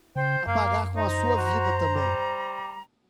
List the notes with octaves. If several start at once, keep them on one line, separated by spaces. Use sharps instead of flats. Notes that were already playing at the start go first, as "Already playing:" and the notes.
C#3 C5 G5
F#2 A#3 F5
D#4 C5 A#5
F#4
G3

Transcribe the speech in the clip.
a pagar com a sua vida também,